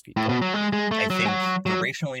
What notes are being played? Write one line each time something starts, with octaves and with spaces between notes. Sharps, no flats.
A2
B2
F#3
G#3
G#3
A3
F#3
G#3
F#3
F#3